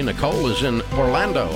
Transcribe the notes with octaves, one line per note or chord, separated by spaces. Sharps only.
B4
C4 B4